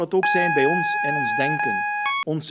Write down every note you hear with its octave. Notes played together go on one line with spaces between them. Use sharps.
G#5
G#5
C#6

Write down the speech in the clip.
het ook zijn bij ons in ons denken. Ons